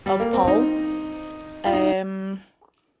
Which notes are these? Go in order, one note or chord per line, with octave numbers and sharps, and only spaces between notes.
G3
A#3
C4
D#4
F4
D#4